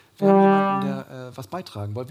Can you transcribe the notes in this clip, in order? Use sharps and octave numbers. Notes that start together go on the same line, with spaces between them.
G3